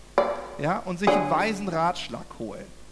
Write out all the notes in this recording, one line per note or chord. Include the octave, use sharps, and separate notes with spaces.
D5
D3 F#3 G#4